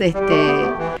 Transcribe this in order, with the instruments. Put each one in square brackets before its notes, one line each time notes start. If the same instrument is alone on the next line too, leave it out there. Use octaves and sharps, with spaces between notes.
[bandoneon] G3 [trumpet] G4
[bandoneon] A3
B3
A3
E3